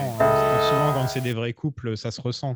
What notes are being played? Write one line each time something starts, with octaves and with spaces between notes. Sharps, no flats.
C#2 A4 D#5 E5